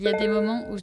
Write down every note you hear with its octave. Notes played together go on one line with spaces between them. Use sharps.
A4
D#5
A4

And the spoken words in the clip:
y a des moments où je